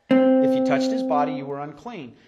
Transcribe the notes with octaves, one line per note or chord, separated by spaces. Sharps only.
C4